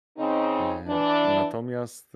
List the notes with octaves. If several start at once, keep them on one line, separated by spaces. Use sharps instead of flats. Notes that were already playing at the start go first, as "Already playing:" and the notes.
C#3 C4 D#4
E3 D4